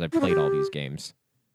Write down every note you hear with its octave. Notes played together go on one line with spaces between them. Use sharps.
E4
C#4
G4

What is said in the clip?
I've played all these games.